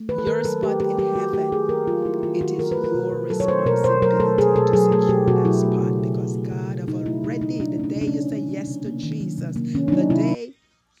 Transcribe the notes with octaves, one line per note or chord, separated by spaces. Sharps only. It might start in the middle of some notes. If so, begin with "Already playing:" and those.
Already playing: A3
D#3 B4
A4
D#3 A#4
F#3 A4
A3 G4
D#3 G4
D#3 G4
F#3 F#4
A3 G4
D#3 G#4
D#3 A#4
F#3 F4
A3 E4
D#3 F4
D#3 F#4
F#3 A#4
B4
A3
A#4
B2
B2
F#3 A4
C#5
A3 C5
B2 A#4
B2 C5
F#3 A#4
A3 A4
B2 G#4
B2 A4
F#3 G#4
A3 A4
B2 G4
B2 F#4
F#3 E4
A3
C#3
C#3
F#3
A3
C#3
C#3
F#3 D#4
A3 E4
C#3 D#4
C#3 D#4
F#3 D4
A3 C#4
D4
C#3
D4
C#4
C#3
D#3
F#3
C3
A#3
D#3
F#3
C3
A#3
D#3 C#4
D4
F#3 D#4
C3 E4